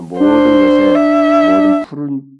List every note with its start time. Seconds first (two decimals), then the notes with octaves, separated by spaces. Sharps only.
0.20 D4 C5
0.95 E5